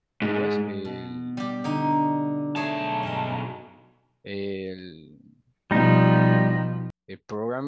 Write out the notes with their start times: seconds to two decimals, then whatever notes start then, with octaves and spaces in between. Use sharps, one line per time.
0.22 G#2
0.85 B2
1.37 G3 G4
1.64 D3 D#4
2.56 B1 A3 G#4 C#5 A5
3.03 G2 C#4 D#5
5.71 B2 F3 G3 D#4